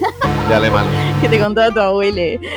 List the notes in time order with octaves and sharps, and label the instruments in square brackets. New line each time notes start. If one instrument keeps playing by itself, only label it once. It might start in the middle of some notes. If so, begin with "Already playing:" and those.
[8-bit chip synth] C#2 G#2 D3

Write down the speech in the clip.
de alemanes. que te contaba tu abuele.